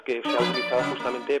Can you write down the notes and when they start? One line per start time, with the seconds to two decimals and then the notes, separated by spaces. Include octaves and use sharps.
0.25 D4 C#5
0.39 F3 A#3 B4
0.54 D5
0.77 C#3 F#3
1.00 A#3